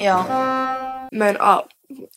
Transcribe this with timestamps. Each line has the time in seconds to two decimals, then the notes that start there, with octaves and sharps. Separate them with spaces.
0.12 G#2
0.18 C3
0.23 A#2
0.28 C4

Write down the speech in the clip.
Ja. Men ja,